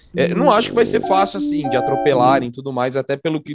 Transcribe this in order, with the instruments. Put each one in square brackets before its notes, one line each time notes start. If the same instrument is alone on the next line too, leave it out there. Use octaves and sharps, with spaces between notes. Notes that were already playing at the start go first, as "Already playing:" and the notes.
[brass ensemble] F3
G1
C#4 D4 F#4 D5 F5 G5
D4
D4 F4 C#5 E5 G5
C#3 E3 G3